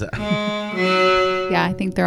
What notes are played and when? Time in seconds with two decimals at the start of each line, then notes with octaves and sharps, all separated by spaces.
0.17 G#3
0.76 F#3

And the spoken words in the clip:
that? Yeah, I think they're